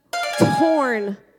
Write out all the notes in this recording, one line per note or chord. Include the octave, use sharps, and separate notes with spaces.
F5
D5
G#5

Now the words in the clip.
torn